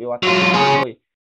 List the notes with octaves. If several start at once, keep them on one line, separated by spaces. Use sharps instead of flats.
F#3 F4
C#4 G#4